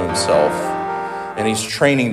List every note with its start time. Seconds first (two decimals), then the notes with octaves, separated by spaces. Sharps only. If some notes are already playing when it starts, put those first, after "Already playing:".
Already playing: G2
0.09 F2
0.15 G2 A#4
0.32 F2
0.39 D#4
0.47 F2
0.63 G4
0.87 A#4
1.11 G4
1.36 G4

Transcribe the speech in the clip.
himself. And he's training